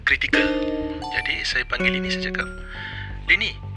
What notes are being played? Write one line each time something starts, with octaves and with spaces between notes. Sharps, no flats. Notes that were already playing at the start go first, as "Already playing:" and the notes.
D4 D#4 A#4 C5 D#5 A5
F#5 A5
D7
F#3 F#4 C#5
F6